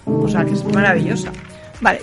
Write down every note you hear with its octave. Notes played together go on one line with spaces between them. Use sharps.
C3 D#3 A3
G#3
C3 D#3 G3
G3
C3 D#3 G#3
A3
C3 D#3 F#3
F#3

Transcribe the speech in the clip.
O sea, que es maravillosa. Vale,